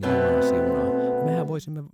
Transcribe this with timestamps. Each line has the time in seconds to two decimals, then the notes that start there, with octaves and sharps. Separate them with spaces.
0.03 B2 A3 B3 C4